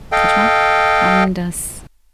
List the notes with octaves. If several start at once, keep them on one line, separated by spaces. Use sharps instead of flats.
A4 D#5 F5 G5